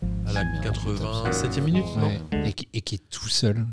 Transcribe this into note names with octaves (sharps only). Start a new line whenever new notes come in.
G#1 F3
G#5
F#2 A#2 F#5
G#3
D2 D3 G#3